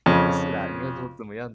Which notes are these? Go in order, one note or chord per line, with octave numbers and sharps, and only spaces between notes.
F2 C#3 C#4